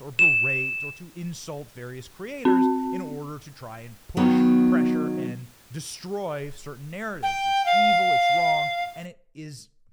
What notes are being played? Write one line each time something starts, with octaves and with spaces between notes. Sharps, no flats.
E7
C4
D#3 F#3 B3
G5
F5